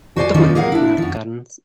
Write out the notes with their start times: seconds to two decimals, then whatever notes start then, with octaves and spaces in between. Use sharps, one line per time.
0.16 F#4 C5 D5 G#5
0.34 D#3 F3 A#3 C#4 D#4 D5
0.55 A#3 G#4 A#4 F5 F#5
0.72 D4 E4
0.98 F#2 F3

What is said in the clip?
untuk mendengarkan